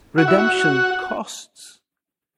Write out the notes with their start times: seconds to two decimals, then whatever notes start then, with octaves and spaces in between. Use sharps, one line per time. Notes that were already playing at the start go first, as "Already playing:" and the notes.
0.18 F#4
0.28 E4
0.38 F#4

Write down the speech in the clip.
Redemption costs.